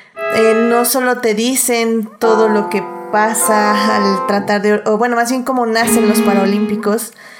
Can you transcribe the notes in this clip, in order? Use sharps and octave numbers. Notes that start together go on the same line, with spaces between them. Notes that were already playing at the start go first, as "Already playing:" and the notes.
G#4 E5
F3 G3 B3
C4 F5 A5
A3 A#3 G#4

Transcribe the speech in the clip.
eh, no solo te dicen todo lo que pasa al tratar de, o bueno, más bien cómo nacen los Paralímpicos,